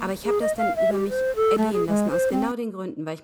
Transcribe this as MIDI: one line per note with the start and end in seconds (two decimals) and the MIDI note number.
0.25 0.39 68
0.42 0.52 75
0.57 0.75 77
0.76 0.90 76
0.93 1.08 67
1.09 1.34 72
1.36 1.56 69
1.58 1.71 57
1.73 1.84 68
1.88 2.08 56
2.11 2.29 72
2.32 2.45 60